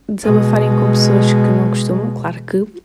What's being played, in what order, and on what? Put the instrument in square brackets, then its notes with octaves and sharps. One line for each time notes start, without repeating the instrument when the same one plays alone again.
[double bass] B2 G#3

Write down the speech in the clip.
desabafarem com pessoas que não costumam, claro que